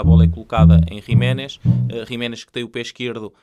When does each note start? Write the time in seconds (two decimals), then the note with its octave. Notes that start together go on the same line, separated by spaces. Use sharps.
0.03 E2 E3 C#4
0.57 E2 E3 C#4
1.11 B2 F#3 C#4
1.65 B2 F#3 C#4